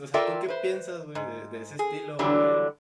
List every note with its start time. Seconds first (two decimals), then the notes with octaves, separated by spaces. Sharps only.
0.14 F4 A4 A#4 D5 E5 G5
0.48 B4 C5
1.15 G#2
1.79 G#4
2.19 D3 E3 F#3 G3 D4